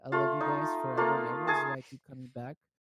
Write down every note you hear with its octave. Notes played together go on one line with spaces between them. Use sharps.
A3 F4
D#4
A3 A#3 F4
G#4 G#5 A5